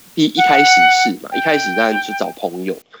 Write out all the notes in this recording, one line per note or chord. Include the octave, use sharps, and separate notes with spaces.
F#5
G5